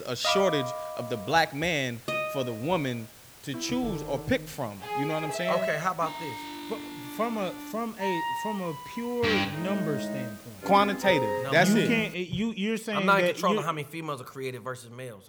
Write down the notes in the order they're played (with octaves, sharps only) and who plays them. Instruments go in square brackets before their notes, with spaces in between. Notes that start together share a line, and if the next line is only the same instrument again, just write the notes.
[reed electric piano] D#5 F5 B5 D6
[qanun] D#5
[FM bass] B3 [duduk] E4
[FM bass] F#1 [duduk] D3 [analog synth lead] D#3
[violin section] G#4
E5
[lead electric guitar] D4 A#5
[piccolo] A#5
B5
[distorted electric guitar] G2 [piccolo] D7
[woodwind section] A2 G#3 D#4
G2 C4 C#4 F4
C4 G#4 A#5
E3 G#3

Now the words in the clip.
a shortage of the black man for the woman to choose or pick from. You know what I'm saying? Okay, how about this? Fr- from a from a from a pure number standpoint. Quantitative. No. That's you it. can't. You you're saying I'm not in control of how many females are created versus males.